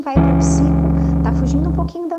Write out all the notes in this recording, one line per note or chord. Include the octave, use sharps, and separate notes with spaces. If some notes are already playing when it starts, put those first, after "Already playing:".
C#2 E3 F3 C#4